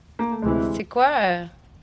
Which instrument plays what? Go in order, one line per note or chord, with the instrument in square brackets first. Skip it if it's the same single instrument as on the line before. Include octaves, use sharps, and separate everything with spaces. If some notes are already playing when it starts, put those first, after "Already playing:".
[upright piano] A#3
A3
[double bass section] D2 C3 E3 [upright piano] G#3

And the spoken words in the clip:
C'est quoi, euh,